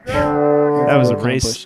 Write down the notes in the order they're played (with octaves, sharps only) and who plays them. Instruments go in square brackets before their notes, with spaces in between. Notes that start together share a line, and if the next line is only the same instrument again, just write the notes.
[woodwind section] D3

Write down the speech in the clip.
Uh, That was a race.